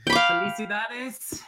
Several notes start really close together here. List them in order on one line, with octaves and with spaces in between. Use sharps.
G5 B5 D6 F5